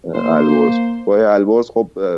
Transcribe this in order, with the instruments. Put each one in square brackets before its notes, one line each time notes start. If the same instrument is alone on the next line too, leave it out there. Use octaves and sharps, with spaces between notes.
[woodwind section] A#3 [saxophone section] C5